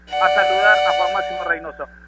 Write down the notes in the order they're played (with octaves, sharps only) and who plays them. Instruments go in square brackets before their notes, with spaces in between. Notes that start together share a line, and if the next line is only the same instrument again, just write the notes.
[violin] D5 F#5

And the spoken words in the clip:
a saludar a Juan Máximo Reynoso,